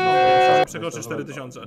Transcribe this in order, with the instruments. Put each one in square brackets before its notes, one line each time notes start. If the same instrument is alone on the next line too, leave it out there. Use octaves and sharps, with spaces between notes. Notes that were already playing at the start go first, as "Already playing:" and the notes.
Already playing: [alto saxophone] F#4
[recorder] C5